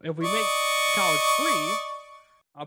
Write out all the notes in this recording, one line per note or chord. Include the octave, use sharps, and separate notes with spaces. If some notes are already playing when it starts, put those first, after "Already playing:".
D5 D#5 C#6